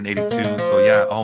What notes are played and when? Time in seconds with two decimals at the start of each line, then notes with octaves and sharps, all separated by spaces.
0.17 G#3
0.31 A#3
0.44 G#3
0.58 F3
0.93 F3